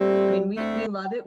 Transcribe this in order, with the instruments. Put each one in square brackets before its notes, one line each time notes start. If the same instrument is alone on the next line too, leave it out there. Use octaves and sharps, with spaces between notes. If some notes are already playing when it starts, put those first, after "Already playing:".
Already playing: [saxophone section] A#2 A3 C4 [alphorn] G3
[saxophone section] D2 D3 A3 C4